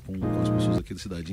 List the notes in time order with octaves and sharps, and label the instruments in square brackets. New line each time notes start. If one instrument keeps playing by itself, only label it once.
[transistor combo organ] A#2 F3 G#3 D#4